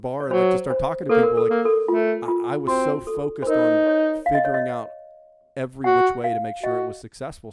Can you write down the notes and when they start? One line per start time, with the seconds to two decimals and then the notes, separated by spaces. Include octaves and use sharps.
0.20 C#5
0.31 F#3 C5
0.70 C5
1.09 A#3 A4
1.23 A#4
1.37 A4
1.50 A#3 A#4
1.65 A4
1.88 A3 F4
2.28 F4
2.67 C4 F#4
3.07 A4
3.42 C5
3.47 D#4 A#4
3.87 C#5
4.26 F5
4.35 D#5
4.45 C#5
4.54 D#5
5.84 F#4 F#5
6.24 F5
6.63 F#4 D#5